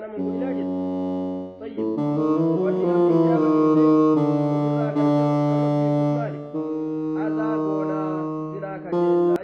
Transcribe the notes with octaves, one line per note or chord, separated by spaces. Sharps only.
F#2
A2
D3
D#3
E3
F#3
F3
E3
D#3
D#3
D3
D3
D#3
F3